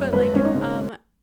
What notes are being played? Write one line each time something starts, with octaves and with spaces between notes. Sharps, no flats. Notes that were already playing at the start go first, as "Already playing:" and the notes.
Already playing: F#2
G#1 B4
G#1 C#4
D#4
C#3